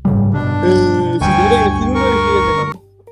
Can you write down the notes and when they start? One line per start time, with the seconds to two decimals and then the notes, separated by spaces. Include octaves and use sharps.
0.05 G#2 C#3 G3
0.33 G2 B2 D4
1.21 D2 G2 G5 G#5 C#6
1.95 A#4 C#6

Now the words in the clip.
Eh, si tuviera que elegir uno, elegiría el de mango.